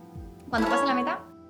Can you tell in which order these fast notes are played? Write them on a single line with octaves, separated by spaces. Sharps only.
E4 A4 C#4 C#5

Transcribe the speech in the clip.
cuando pase la meta,